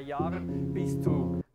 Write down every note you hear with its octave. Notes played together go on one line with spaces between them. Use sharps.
F2
C#3
C#3
F2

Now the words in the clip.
Jahren bis zur